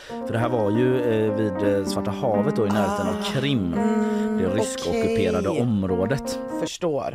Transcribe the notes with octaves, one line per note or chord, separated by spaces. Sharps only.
A#3
C4
D#4
D#4
D4
D4
C4
D#4
D4
G3
G#3
G#3
A#3
C4
A#3
C4
D#4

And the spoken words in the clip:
För det här var ju eh, vid eh, Svarta havet då i närheten av Krim, det ryskockuperade okej. området. Förstår.